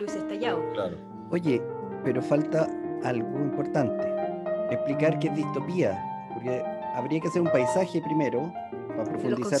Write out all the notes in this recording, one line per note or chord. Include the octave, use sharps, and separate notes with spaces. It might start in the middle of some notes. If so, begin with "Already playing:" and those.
A3 D#4
A#2 A#4
A4
G3
A2
C3 A#4
A4
G3
G4
D#4
D#3 F4
D#4
A3
F4
D#3 F4
G4
G3 F4
D#4
D#3 F4
D#5
G3
D#5
G5
F3 F5
D#5
A3
D#5
D3 D#5
F5
G3 G5
C6
C3 A#5
G5
G3 A5
F3 G5
D#5
A3 G5
A5
A3 A#5
C6
A#2
D#5
A5
F3 A#5
A3 A5
A3 G5
F5
A#2 G4
D#4
D#3 F4